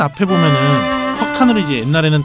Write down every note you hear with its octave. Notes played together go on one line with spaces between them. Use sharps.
C4 D5
D4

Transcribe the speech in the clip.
앞에 보면은 석탄으로 이제 옛날에는